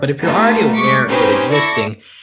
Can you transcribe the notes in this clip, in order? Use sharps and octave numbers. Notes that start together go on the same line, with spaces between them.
G3 A3 B3 D#4 F4 A4
G#3 C#6 D6 B6 C#7
C4 C#4 D#4 G4 B4 C5
E4 A4 D5 C#6 A#6 C#7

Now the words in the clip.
But if you're already aware of it existing,